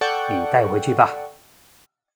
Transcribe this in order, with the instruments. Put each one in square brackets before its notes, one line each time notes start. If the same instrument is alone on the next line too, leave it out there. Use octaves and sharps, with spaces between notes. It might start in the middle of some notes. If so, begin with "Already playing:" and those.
[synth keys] A4 D5 F#5 G5 C#6